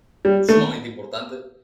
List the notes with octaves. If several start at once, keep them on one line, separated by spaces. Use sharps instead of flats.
G3
A3